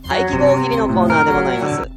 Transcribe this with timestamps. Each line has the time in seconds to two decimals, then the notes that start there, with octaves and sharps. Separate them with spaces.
0.11 F#3
0.33 C3
0.89 A2
1.10 A#4
1.28 F#3
1.62 D3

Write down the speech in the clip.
大気号切りのコーナーでございます。